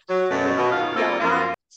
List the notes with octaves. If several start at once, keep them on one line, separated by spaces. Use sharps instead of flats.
F#3
F#2 B2 A3
B2
D#3 F4 F5
A#3 C4 F4 A4
F#2 F3 A#3 F4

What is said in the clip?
Bueno, y ahora,